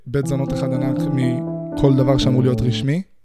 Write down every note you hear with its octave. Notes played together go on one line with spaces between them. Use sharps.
E3
C4
D4
E3
E4
E4
D4
D4
A2
A2